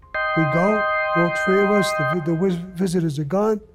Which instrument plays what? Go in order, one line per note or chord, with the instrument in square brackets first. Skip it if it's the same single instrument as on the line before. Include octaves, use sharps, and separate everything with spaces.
[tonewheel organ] D#5 G5 C6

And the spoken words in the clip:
We go, all three of us, the, the visitors are gone.